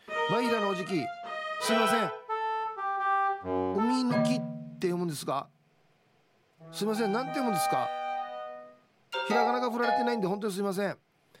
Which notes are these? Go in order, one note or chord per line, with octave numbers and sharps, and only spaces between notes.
A#4 D#5
D#5
F5
D#5
A4 B4 E5 G5
A4
G4
G4
F#2
A4
D3 E3 A#3 D#5 B5
E3
G5
B3 D#5
G4 C5 A#5 F6 F7
D#5 F#5 G#5 A5 D#6 B6
B4 D#5 F5 G#5 A6